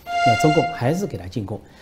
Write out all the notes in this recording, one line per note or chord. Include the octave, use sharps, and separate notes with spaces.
F5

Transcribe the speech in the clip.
那中共还是给他进贡，